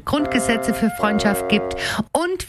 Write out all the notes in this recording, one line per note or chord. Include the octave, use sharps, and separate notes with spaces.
C3 F5
F#2